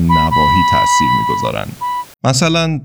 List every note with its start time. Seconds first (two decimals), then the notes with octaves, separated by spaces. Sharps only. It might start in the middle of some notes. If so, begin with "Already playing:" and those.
0.09 B5
0.31 B5
1.81 B5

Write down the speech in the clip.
نواحی تأثیر می‌گذارند. مثلا